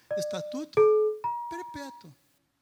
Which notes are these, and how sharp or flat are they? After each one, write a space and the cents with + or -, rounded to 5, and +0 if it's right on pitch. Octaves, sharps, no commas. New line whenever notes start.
D5 +35
A4 -45
A#5 +35